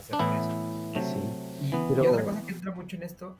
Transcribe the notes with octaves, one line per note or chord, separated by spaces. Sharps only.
D4
A2 E3 B3 E4
C3 F#3 A3
E3 B3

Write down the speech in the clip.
hacer con eso. Sí. Y, otra cosa que entra mucho en esto.